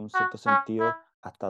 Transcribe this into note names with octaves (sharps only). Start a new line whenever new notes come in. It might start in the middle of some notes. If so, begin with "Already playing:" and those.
F#4
C#4
E4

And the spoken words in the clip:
un cierto sentido hasta